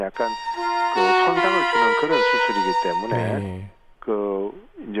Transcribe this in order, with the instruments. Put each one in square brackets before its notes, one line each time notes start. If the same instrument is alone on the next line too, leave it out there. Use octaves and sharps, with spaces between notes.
[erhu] A#5
[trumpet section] F4 [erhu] A#5
[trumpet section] F#4
[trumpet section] F4 [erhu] B5
[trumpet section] A#4
[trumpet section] B4 [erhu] A#5